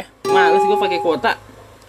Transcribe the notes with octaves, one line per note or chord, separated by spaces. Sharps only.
G4 G#5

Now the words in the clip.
ya. Males gua pakai kuota.